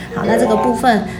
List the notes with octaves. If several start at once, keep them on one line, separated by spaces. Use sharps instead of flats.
A#4
F4 A4 B4 C#5 D5 F5
C#5 F#5 G5 A5 C6
G4 A5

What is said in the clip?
好，那这个部分